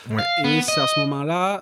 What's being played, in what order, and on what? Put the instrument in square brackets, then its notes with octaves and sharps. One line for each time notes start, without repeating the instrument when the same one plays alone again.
[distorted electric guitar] F5
B3
D#5